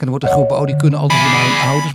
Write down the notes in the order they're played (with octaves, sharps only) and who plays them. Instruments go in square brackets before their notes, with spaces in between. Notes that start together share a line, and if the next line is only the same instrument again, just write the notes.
[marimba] C#5 D#5 F#5
D3
[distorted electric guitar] G#4 D5 [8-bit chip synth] B5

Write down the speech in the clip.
Er wordt een groep, oh, die kunnen altijd weer naar hun ouders.